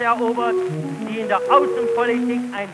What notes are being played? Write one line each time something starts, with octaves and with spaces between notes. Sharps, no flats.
B3
F#4
D#3
C#4
A3
B4
F#4
A#4
B3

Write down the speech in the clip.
erobert, die in der Außenpolitik ein